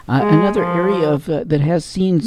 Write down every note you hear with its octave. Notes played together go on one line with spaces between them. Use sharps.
G#3
F3